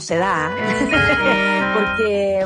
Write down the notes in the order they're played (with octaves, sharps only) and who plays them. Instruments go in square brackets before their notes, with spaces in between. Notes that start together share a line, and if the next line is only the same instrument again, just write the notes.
[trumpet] B4
[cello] B2 A3
[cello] D3 G#4 [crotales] F6 A#6 D#7
[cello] G3 D#4 [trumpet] A#4
[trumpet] C4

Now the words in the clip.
se da, porque,